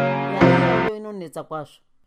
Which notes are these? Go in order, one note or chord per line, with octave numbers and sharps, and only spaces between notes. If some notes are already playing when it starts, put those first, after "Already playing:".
Already playing: C#3 F#3 A#3 C#4
C2 C3 F3